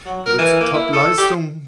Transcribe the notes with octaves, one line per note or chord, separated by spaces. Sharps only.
F#3
A#4
E3
A#3
E4
A4
G4